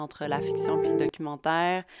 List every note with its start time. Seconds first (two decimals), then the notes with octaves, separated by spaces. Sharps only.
0.24 A2 E3 G3 A#4
0.38 G4
0.51 A4
0.60 G4
0.65 A4
0.74 G4
0.85 E4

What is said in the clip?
entre la fiction puis le documentaire.